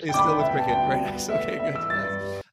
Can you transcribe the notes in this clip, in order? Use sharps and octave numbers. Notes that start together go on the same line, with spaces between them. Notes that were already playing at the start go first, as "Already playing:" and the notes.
D3 G5
D6
B5
B3 G5
B2 E5
G5
B2 A5
D2 G5
G3
B3
B3
A3 E5
D4
B3 E5
E2 E6
G2 A6
G2
G3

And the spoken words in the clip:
It's still with cricket. Very nice. Okay, good. Nice.